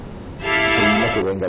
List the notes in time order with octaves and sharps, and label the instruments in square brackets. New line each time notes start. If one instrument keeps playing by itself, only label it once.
[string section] E4 G4 A4 E5 F5